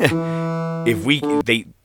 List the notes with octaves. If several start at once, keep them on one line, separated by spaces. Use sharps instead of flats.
E3
D3